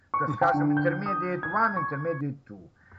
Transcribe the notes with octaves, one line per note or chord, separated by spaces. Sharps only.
C#6
G5
D3
G6
D#6
G#6
C#6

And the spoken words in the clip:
То, скажем, Intermediate 1, Intermediate 2.